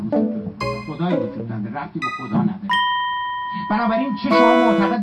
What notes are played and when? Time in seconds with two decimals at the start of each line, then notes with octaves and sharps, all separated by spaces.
0.12 A3 B3 D4
0.60 B1 G#3 C#5 C6 C7 D#7
1.09 C#4 D#4 B4 C5
1.39 A#2
2.02 D#6 B6
2.33 A#2 D3 E3 F3 G3 G#3
2.70 B5 A#6 G7
4.31 E4 B4 E5 C#6 C#7